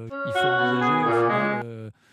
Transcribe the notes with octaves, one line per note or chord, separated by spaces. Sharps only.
C#4
F#4
B2
G#4
A#2
G#3